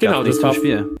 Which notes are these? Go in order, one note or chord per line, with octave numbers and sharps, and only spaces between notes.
D4 D#4 A4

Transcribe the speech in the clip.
Genau, das war Spiel.